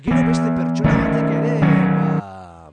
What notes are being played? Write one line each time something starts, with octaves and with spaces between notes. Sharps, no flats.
E3 B3
D#3 A3 C#4
D#3 F#3 C#4